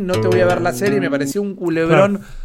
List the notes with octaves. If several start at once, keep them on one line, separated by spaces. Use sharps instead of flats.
A2
A#2
B2
C#3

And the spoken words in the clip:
no te voy a ver la serie, me pareció un culebrón.